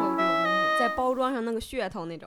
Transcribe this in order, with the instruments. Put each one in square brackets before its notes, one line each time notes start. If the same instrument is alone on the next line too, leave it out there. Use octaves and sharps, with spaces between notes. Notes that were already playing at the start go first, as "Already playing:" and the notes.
Already playing: [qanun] C#4 E4 A4
[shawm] E5
D#5